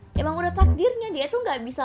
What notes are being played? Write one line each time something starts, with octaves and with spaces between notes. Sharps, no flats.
F2
E2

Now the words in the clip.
Emang udah takdirnya dia tuh nggak bisa